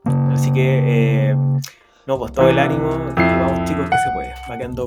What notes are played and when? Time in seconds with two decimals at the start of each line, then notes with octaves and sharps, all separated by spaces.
0.06 C#3 A#3
2.39 C3 E3
3.17 F2 E4 C7
3.92 F#5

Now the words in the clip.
Así que eh, no, pues todo el ánimo y vamos chicos que se puede, va quedando